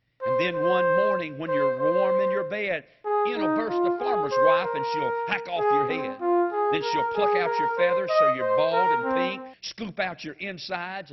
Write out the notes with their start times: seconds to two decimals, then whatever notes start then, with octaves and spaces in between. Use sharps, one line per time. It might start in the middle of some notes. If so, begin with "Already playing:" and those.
0.22 C5
0.53 C5
1.48 C5
1.79 C5
3.05 G#4
3.36 D#4
3.68 F4
3.99 G#4
4.31 C5
4.63 A#4
5.58 G#4
5.89 C4
6.21 F4
6.52 G#4
6.83 A#4
7.15 G#4
7.46 A#4
7.78 C5
8.09 D#5
8.40 C5
8.72 A#4
9.04 C4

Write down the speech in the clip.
And then one morning when you're warm in your bed, in'll burst the farmer's wife and she'll hack off your head. Then she'll pluck out your feathers so you're bald and pink, scoop out your insides